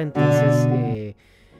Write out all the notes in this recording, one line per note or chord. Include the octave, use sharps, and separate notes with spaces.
B2 D3 B3